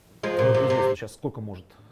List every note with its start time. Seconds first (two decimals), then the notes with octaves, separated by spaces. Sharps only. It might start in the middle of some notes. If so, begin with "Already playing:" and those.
0.23 F3 G#3
0.39 A#2
0.54 C3
0.70 C3